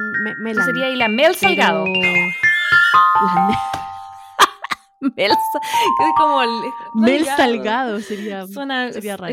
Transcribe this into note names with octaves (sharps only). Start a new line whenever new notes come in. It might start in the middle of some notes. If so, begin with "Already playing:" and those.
Already playing: F6 A6
G6 A#6
F6 A6
D7 F7
D7 F7
D#7
F7
C7 D#7
C7 D#7
A6 C7
F6 A6
C6 D#6
A5
G5
A5
A#5
C6
G5 A#5
A#5 D6